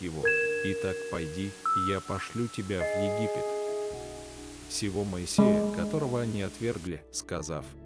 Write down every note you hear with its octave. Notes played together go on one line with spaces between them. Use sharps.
A#4 G#6 E7
E6
G#4 D#5 C7
G#3